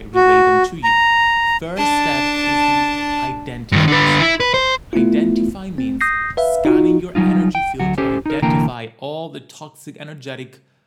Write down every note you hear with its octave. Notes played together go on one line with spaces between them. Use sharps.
F#4
A#5
D4 A5
G2 D#3
D3 B4
E4
B4
C5
A3 B3 E4 F4
C4
D#6 G6 A#6 C7
B4 E5 F5
D#4 F4 F#4
F#3 G3 D#4 F4
G5
D2 F#3 F#4
C#4 G4 A4 C5
D#4 A#4
C2 D3 E3 A#3 G5 A#5